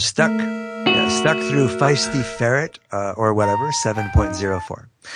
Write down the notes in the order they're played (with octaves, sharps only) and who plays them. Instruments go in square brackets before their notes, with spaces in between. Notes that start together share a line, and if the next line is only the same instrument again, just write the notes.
[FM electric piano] A3 [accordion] A#4 E5
[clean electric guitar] F#4
[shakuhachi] A#5
G5
D#4
A5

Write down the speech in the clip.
stuck, yeah, stuck through Feisty Ferret, uh, or whatever, 7.04.